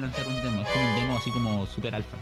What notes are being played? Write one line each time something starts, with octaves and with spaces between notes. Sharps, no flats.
D#5
G#4 B4 D5 C6
C#6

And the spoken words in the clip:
lanzar un demo, es como un demo así como super alfa.